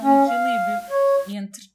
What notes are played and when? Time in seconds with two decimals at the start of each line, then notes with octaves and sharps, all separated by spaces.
0.01 C#4
0.28 F5
0.90 C#5